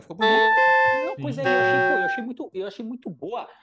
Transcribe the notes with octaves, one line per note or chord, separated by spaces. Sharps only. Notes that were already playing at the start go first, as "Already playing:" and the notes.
A3 A5
C5
F#3 G5